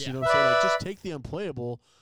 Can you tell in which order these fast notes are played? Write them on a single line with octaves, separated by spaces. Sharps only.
E5 B4 D5 B5